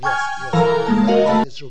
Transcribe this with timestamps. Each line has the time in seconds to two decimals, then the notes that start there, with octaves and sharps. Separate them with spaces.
0.03 G5 G#5 C#6 F6 G#6
0.53 E3 A4 A#4 F5 A#5
0.86 G#3 A#3 A5
1.07 F#4 A#4 D#5 F5
1.26 A3 A5 B5